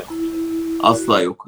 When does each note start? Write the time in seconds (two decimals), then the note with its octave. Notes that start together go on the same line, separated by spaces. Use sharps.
0.10 E4
0.94 F#4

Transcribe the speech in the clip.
Yok. Asla yok.